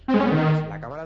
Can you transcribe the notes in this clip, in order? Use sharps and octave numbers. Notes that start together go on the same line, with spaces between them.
C4
G#3
C#4
B3
D#3